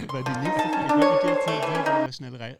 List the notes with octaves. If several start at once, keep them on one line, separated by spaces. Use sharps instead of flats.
C6
F3
D#4
A5
C#4
D4
C#5
C5
A3
E3
C#4
D#4